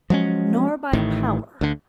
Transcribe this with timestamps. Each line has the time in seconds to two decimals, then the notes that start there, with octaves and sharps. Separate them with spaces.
0.10 F3 F#3 G#3 C#4
0.93 A1 A2 D#3
1.61 D2 D3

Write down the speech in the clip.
nor by power,